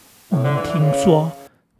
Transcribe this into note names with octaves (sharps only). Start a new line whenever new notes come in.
A2
D3
E3
E3
C#3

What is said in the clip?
我们听说